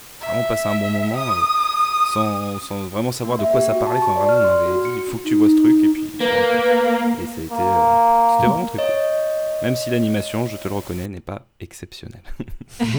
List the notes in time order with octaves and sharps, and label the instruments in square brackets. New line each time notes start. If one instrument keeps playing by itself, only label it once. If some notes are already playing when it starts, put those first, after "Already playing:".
[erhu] E5
D#6
[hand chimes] A#3
E5
G4
F#4
A5
C#6
D5
F6
C6
F#4
C#7
[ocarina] D#4
[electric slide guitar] A#3 [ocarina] B4
[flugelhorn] A#3
[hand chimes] C#5 D#5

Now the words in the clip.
vraiment passé un bon moment. euh, sans, sans vraiment savoir de quoi ça parlait. Enfin, vraiment, on m'avait dit il faut que tu vois ce truc. Et puis, point, quoi. Et ça a été. euh, C'était vraiment très cool. Même si l'animation, je te le reconnais, n'est pas exceptionnelle.